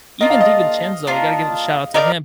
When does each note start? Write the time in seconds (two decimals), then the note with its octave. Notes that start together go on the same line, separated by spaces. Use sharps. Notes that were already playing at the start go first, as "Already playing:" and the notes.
0.21 A#3 D4 F4 D#5
0.30 F5
0.41 D#5
1.07 A#3 D4 F4
1.94 D#4 A#4 D5 D#5 F5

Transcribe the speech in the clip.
Even DiVincenzo, you got to give a shout out to him.